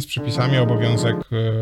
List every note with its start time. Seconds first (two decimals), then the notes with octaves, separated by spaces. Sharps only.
0.18 D3
0.35 F3
0.50 D#4
0.66 G#3
0.82 D3
0.98 F3